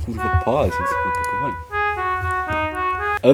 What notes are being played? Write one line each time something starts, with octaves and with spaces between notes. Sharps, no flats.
F#4
B4
C#5
B4
G#4
F#4
F#4
D#4
F#4
G#4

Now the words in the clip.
kurwa palców na pakowaniu. Ale